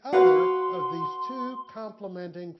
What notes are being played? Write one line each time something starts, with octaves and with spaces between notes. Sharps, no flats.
F#4 B4 F5 F#5 C6